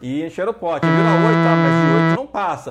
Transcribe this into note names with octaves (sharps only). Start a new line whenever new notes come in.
E3